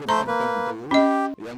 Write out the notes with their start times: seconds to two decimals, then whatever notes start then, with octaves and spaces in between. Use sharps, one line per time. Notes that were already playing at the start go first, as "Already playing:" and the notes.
0.09 A3 C5 A#5 G6
0.27 A#3 B4
0.91 C#4 G4 D#5